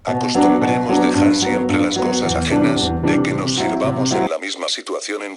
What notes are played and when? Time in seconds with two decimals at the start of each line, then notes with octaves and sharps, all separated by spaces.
0.07 B2
0.35 F#3 B3 D4
0.61 B2
0.89 F#3 B3 D4
1.15 G2
1.42 F#3 B3
1.69 G2
1.96 F#3 B3
2.23 E2
2.49 C3 E3 G3 D4
2.76 E2
3.02 C3 E3 G3 D4
3.30 C3
3.57 F#3 C4 E4
3.84 C3
4.11 F#3 C4 E4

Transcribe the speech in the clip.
Acostumbremos dejar siempre las cosas ajenas, de que nos sirvamos en la misma situación en